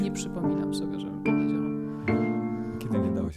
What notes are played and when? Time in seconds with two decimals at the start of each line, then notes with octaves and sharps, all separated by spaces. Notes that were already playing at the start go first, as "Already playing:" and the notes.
Already playing: D3 G3 A#3
0.43 D3 G3 D4
1.25 D3 A3 D4 D7
2.08 A#2 A3 D4 C7
2.91 A2 G3 C4